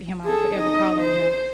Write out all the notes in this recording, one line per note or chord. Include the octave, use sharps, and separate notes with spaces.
G#4 A4
D#4 D#5
C5